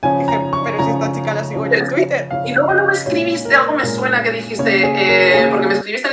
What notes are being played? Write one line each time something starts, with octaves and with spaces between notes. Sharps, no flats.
C#3 F3 C#4 G#5
A#5
C#6
C#3 F3 C#4 A#5
C#3 F3 C#4
C#3 F3 C#4 F5
D#5
A#2 G#3 C#4 C#5
A#4
A#2 G#3 C#4 A#4
C#3 A#3 C#4 C#5
G#4
A#4
C#3 A#3 C#4 G#4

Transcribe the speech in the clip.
Dije, pero si esta chica la sigo yo en Twitter. Y luego no me escribiste, algo me suena que dijiste, eh, porque me escribiste en